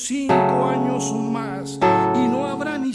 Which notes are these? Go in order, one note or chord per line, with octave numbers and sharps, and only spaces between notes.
C#3 F#3 A3
A2 F#3 A4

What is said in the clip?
cinco años más y no habrá ni